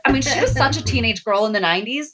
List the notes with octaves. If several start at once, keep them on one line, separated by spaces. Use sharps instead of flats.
A2
A2
G#2
F2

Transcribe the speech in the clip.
I mean, she was such a teenage girl in the 90s.